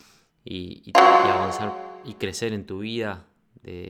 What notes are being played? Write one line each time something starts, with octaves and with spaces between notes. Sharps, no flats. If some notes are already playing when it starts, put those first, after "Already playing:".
F#3 G#3 F4